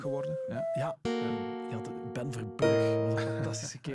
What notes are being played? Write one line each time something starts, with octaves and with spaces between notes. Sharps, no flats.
C5
E5
A#3 F#4 A4
A2 A#4 D#5